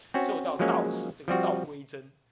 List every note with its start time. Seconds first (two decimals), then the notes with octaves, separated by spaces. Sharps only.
0.14 C4 C#4 F#4
0.59 F3 F#3 G#3 A#3 C#4
1.28 F3 G3 C4 F#4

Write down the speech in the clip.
受到道士这个赵归真，